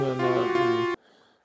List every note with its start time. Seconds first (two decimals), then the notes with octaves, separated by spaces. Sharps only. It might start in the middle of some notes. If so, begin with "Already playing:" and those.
Already playing: G4
0.19 F4
0.24 F#4
0.49 F#4
0.55 F4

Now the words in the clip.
eine, eine,